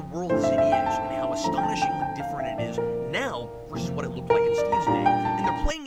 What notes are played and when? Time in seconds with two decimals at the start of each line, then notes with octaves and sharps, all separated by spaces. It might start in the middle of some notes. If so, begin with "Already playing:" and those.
Already playing: F2
0.30 G2 E3 A3 C4 E4 C5
0.44 E5
0.58 E5
0.72 G5
0.86 A5
1.44 D3 F3 A3 C4 A#5
1.57 G5
1.63 A5
1.82 G5
2.02 G5
2.20 F5
2.39 E5
2.58 A#2 F3 A#3 D5
2.78 A#4
3.72 F2 C3 E3 A#3 E4
4.30 A#4
4.58 D5
4.72 A#5
4.87 A#2 G3 D4 F4 A#5
5.06 G5
5.25 A5
5.44 A#5